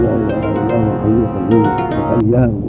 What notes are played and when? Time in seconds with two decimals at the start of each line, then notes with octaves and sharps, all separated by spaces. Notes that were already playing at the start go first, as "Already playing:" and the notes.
Already playing: C3 F#3 A#3 C#4 F#4
0.29 C#3 F3 C4 C5
0.43 A#4
0.56 F#4
0.69 C5
1.51 A#4
1.64 F#4
1.78 F4
1.91 A#2 F#3 C#4 D#4